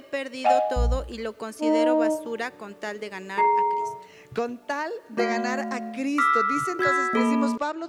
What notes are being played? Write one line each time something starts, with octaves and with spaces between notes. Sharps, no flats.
D#5 F#5 G#5
A#1
D#4
G#4 A#5 C7
A3 F#4 F5
D6 E6 F6 B6
F#4 E6 G#6 B6
A#3 A4 B5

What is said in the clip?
perdido todo y lo considero basura con tal de ganar a Cristo. Con tal de ganar a Cristo. Dice entonces, decimos, Pablo